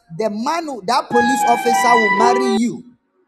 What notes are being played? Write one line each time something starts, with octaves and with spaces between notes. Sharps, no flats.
G#5
G5
B5
G4